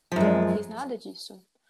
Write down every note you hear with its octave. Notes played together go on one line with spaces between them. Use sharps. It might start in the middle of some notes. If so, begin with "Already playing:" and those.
F#2 F3 G#3